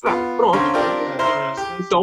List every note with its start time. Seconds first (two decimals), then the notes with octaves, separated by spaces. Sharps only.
0.06 B3 F4
0.53 D3 C4 C#4 C#5 F5 A#5
0.74 C4 D4 F4 G4 A#4 D5
1.19 E4 C5 A#5 C6 F6
1.57 G4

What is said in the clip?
Falei, ah, pronto. É então